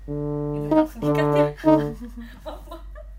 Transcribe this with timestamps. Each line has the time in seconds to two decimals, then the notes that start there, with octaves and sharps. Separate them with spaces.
0.08 D3
0.71 D#4
1.03 D3 D4
1.34 D4
1.65 D3 D#4